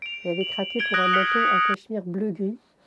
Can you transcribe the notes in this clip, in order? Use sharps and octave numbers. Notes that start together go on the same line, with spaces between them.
D7 F7
F#7
G#6 D7 G7
D#6 F#6 G#6 A#6 D7
F6 F#6 B6 C#7 F7 G7